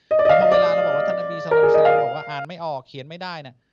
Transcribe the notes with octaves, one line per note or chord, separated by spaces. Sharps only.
D#5
D5
D#5
F5
D#5
D5
A#4
G#4
D#5
F5